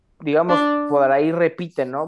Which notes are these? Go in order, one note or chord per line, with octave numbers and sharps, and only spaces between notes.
D4